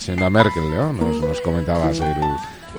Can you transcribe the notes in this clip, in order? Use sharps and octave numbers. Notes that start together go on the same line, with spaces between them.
C7
B5
A#3
B4
E3
G5
A5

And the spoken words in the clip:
señora Merkel, ¿no? Nos, nos comentabas el